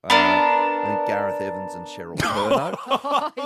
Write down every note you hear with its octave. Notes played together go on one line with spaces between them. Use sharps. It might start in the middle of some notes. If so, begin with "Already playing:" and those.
B3 D4 A#4